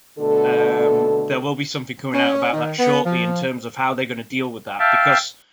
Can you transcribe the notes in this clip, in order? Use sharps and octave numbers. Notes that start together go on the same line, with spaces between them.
B2 D3 A3 A4
C#4
D#3
B3
F3
E5 F5 G5 A5